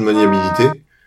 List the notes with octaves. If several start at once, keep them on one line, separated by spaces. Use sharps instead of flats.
D#4